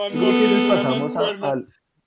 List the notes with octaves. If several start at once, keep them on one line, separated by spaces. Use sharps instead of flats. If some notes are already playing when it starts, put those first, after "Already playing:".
B3 A4